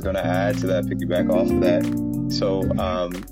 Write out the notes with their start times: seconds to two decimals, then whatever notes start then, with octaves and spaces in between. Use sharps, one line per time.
0.23 A#2 F3 C4
0.71 A#2 G3
1.19 C3 G3 A#3 D4
1.35 C4 F4
1.51 C4 F4
1.67 A#2 F3 A#3 D4
2.14 C3 F3
2.61 C3 G3 C4